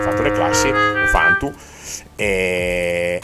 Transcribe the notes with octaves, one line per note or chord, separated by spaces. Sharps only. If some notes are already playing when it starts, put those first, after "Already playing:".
Already playing: G#2
A#4
G#4
G4
G4